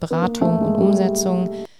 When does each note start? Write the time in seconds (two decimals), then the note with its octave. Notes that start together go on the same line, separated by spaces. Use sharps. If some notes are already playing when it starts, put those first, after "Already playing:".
0.11 B3
0.22 A#3
0.41 A3
0.61 G#3
0.81 G3